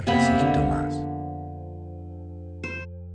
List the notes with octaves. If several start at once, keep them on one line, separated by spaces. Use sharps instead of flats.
C3 A#3 B3 B5
D3
C5